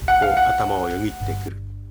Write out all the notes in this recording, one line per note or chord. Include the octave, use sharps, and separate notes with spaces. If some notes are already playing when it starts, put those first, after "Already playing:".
F#5
F5
F#5